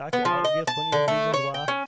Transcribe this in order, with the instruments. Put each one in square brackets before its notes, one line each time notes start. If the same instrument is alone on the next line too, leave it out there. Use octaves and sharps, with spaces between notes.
[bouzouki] B3
F3
D#5
A5
D3
A3
C#5
G5
C#4